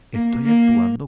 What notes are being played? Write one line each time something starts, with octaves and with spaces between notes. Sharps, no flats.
A#3
A#3